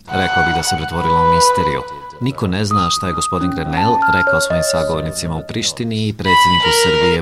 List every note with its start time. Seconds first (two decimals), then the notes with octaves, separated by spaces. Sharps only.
0.11 F#5
0.99 B4
2.71 D#6
3.41 C#4
3.77 A5
4.02 F6
4.27 C#5
4.50 D#5
6.26 B5
6.62 A#4